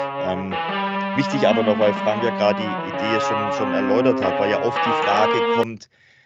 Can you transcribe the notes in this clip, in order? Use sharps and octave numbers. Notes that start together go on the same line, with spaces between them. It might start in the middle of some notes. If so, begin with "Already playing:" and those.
Already playing: C#3
E3
G3
G#3
A#3
A3
G3
G3
G#3
G3
F#3
E3
C#3
C3
C#3
E3
D#3
E3
A#3